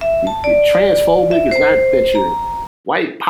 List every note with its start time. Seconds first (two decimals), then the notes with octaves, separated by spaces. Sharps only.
0.01 E5
0.27 A5
0.44 D5
1.31 E5
1.51 C5
2.15 A#5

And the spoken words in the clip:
transphobic. It's not that you're white.